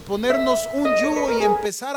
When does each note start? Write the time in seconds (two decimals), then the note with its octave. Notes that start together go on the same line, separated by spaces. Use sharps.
0.30 E5
0.85 D#5
1.04 C#5
1.16 B4
1.28 A#4
1.40 G#4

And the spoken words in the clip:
ponernos un yugo y empezar